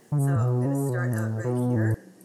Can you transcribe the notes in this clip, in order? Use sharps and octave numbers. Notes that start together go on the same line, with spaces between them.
D3
C#3
A2
B2
C#3
B2
A2
B2
A2